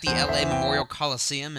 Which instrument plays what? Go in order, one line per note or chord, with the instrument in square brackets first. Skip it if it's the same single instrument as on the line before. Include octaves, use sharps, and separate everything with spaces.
[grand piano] E2 C5
E2
E5
E3
G5